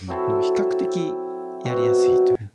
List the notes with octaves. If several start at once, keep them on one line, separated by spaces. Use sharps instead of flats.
F#3 C4 E4 A4
B2 F#3 C4